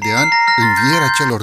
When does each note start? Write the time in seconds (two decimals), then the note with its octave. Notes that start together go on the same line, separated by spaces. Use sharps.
0.02 A#5 C7
0.17 F6 C7
0.32 A#5 A#6
0.48 F6 A#6
0.62 C6 A6
0.77 G6
0.93 C6
1.08 G6